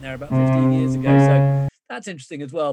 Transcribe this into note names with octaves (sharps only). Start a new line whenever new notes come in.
C3
C#3